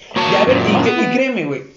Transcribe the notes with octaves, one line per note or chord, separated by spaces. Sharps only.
A#3 F#4 C#5 A5
F#2 A#2
B3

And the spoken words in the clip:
Ya, a ver, y, que- créeme, güey.